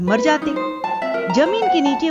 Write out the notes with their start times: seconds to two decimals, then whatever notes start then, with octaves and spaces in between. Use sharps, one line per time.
0.07 B4
0.26 C#4
0.42 D#4
0.56 C5
0.84 A5
1.02 E5
1.14 A#4
1.30 A#5
1.46 C5
1.62 F#5
1.86 A5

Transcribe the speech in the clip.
मर जाते। ज़मीन के नीचे